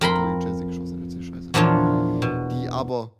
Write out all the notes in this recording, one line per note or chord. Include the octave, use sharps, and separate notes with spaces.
F2 A#4 B5 C6
E2 A#2 F3 D4 F4 C#5
B2